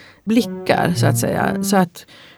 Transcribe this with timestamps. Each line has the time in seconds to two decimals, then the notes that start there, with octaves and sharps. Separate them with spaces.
0.39 F#3
0.93 A#2
1.24 G3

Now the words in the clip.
blickar så att säga. Så att